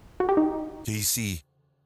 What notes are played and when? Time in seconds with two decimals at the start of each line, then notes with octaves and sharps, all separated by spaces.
0.20 F#4
0.29 G4
0.37 D#4